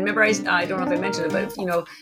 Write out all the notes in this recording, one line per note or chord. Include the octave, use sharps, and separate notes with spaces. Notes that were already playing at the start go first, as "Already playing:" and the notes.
Already playing: D4
D2
C3 G3 C4
F2
D#3 G#3
D2 C4
D4
C3 D#3 D#4
A#4
D#3
G3 A#3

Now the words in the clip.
Remember, I, I don't know if I mentioned it, but you know,